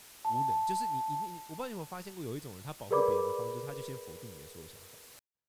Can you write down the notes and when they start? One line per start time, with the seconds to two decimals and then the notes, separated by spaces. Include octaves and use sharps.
0.25 A5
2.91 G#4 A#4 B4 D5 B5 D6